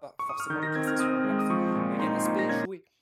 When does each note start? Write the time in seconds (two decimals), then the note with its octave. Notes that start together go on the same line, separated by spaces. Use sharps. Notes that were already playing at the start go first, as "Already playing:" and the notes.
0.19 C#6
0.29 D#6
0.40 F6
0.50 D#3 G6
0.63 A#6
0.75 C4 G#6
0.87 F6
0.99 C4 D#6
1.25 G#3
1.39 D#6
1.50 F3 C#6
1.75 A#2
1.99 D#4 C6
2.25 A#2
2.39 A#6
2.49 C#4 G#6